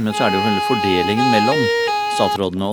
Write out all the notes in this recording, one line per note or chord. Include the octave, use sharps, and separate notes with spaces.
G#4
G#4
A#4
G#4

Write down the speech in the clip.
Men så er det jo hele fordelingen mellom statsrådene.